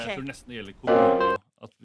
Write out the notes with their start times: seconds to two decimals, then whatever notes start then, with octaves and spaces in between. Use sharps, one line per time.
0.87 C4 C#4 F4 F#4 A#4 D#5
1.20 C5